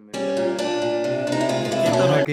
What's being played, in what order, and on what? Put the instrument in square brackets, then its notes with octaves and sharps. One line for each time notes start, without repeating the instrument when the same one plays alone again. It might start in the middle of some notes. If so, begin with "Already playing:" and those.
[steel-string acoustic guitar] G3 C#4
A#2
A#2 D4
A#2
C3
C3
D#4
E4
G#3 F4
F4
C3 E4
D4
B2 C#4